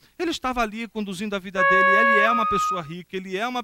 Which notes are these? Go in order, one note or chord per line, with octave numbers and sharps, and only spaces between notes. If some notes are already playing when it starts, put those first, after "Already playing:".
C#5
D#6